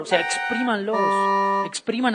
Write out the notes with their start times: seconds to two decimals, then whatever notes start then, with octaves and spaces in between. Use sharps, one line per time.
0.11 F#5 G5 A#5
0.93 G3 D5 A#5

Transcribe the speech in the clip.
o sea, exprímanlos expriman